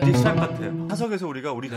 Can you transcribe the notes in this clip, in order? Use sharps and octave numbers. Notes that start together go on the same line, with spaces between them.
C#3
B2
E3
E3